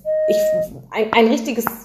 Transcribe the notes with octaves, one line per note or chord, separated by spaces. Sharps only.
D#5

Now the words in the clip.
ich, ein, ein richtiges,